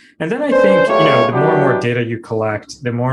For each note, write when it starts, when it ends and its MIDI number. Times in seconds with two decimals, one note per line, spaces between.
0.51 0.84 61
0.51 0.84 62
0.51 0.84 71
0.51 0.84 72
0.88 1.26 37
0.88 1.26 43
0.88 1.26 57
0.88 1.26 65
0.88 1.26 67
0.88 1.26 73
1.32 1.81 47
1.32 1.81 52
1.32 1.81 54
1.32 1.81 59
1.32 1.81 62
1.32 1.81 67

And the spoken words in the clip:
And then i think you know the more and more data you collect the more